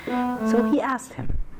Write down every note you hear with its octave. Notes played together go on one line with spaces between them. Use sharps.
B3
A3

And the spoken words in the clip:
So he asked him,